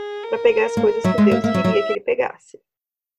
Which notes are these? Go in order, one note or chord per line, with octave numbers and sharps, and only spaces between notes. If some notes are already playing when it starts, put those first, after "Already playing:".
Already playing: G#4
A#4
A#3
F#3 E5
G#3
A#3
A#3 E5
F#3
F#3